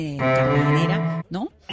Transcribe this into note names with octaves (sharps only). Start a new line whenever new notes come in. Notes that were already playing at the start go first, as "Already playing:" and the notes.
C3
D3
E3